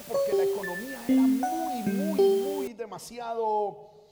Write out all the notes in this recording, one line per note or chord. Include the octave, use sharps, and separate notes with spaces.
C#5
G4
A6
C4
F#5
G3
G4